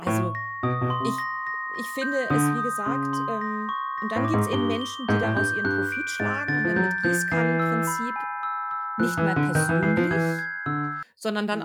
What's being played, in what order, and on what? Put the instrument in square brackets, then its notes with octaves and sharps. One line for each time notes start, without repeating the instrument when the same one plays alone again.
[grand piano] A2 [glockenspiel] C#6
[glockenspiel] A#6
[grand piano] B2 [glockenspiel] D#6
[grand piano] B2
[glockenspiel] C6
[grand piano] C3
[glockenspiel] A#6
A#6
A#6
G6
[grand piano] D3 [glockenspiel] D#6
[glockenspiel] D#6
[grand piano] C#3 [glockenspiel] C6
[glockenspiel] C6
A#6
C#6
A#6
[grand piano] A2
[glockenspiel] D6
[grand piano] G#2
[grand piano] G2 [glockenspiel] G7
[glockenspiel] G7
[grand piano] G#2 [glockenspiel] G6
[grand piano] A2
[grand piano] G2 [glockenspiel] G6
[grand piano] G2 [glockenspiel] F#6
[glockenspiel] D7
[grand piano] G#2 [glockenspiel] A6
[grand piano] D3 [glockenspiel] A6
[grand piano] F3
[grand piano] F#3 [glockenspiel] G6
[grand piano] F3 [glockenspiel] G6
[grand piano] E3 [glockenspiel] C7
[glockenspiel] E6
B5
G#5
E6
E6
[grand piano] F3 [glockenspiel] F#6
[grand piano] E3
[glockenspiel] F#6
[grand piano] D3
[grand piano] D#3 [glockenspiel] G6
[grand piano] E3
[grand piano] E3 [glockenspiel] C7
[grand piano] F3
[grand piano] E3 [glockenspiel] G#6
[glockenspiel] G#6
[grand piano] D3 [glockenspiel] E6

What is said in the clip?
Also ja. Ich, ich finde es, wie gesagt, ähm, und dann gibt es eben Menschen, die daraus ihren Profit schlagen und dann mit Gießkannenprinzip nicht mal persönlich sondern dann mhm.